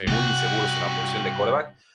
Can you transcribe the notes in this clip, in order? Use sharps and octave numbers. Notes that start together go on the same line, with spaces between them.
G2 C3 F#4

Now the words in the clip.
y muy inseguros en la posición de coreback,